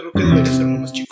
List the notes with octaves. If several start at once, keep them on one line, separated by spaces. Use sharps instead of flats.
G2
E2
C3